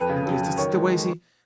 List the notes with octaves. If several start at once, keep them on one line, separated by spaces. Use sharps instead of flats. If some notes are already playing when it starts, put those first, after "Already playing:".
Already playing: F2 B4
C#3
F#3
F#3
D#3 C#5
G#3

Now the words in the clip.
¿Entrevistaste a este güey? Sí.